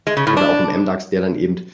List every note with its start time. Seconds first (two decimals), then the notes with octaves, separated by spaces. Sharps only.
0.07 G#3
0.17 C#3
0.27 A2
0.37 D4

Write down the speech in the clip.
Oder auch im MDAX, der dann eben